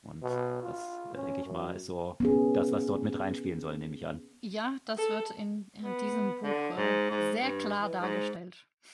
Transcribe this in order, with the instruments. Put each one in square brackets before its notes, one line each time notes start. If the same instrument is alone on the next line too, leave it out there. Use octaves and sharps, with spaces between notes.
[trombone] B2
F4
C#4
F#2
[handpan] B3 C#4 G#4
[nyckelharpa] A4
[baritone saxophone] B3
D3
G#2
G#2
G2
E3
G#2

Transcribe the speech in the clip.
Und das, äh, denke ich mal, ist so das, was dort mit reinspielen soll, nehme ich an. Ja, das wird in, in diesem Buch äh, sehr klar dargestellt.